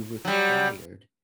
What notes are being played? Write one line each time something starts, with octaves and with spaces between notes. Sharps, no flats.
F#3 G3